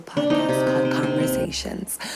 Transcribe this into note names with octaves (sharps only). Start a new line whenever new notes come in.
D4
C4 D#4
C3
C4
C4
C4
C4